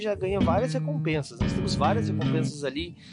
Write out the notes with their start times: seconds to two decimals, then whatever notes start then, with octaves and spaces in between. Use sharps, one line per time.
0.41 F2 A#2 G3 B3
0.58 D#3
1.40 D#1 C#2 G2 F#3
1.87 G#2 D3
2.25 C3 D#3 G3 A3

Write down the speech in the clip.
já ganha várias recompensas. Nós temos várias recompensas ali,